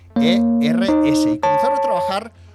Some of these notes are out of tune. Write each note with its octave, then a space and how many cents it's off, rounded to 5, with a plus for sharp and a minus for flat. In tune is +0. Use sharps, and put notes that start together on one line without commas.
A#3 +0 C#5 +0
D#4 -15 C5 +45
C#5 -15 A5 +5